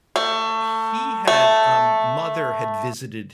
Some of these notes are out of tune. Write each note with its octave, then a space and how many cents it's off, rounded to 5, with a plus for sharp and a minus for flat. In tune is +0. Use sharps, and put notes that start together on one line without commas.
A3 +25
A3 +0